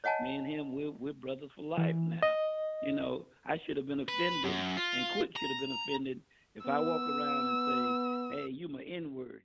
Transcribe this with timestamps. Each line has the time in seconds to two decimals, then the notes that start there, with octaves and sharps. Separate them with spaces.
0.04 C#5 D#5 F#5 G#5 A5
1.78 E3
2.23 D#5
4.09 B4
4.44 F#2
4.77 F4
5.37 A#5
6.66 B3 E6